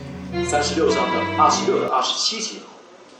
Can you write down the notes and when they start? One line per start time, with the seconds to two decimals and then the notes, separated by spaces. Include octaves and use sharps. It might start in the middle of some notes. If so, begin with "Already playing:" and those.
Already playing: E2 C#3 F#3
0.32 E2 B2 F#3 F4
0.89 G2 D#3 F#3 E4
1.44 B2 G3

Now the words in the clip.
三十六章的二十六到二十七节，